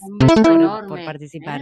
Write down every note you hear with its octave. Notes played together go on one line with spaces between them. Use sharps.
C3
E4
A3
E4